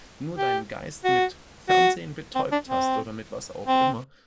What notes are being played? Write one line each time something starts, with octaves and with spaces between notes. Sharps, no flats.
G4
F#4
F#4
C4
D4
C4
C4